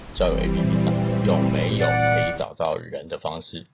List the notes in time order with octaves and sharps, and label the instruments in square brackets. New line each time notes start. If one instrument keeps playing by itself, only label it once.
[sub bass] F#1 [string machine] E3 G3 C4
[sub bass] A#2
[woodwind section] D5 F#5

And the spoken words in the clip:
交友 A P P 上有没有可以找到人的方式？